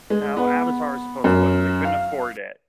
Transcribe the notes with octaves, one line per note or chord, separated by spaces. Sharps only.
G#3
B3
F#2
F5